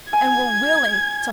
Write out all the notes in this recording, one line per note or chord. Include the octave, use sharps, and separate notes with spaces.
G#5 G#6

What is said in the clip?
and were willing to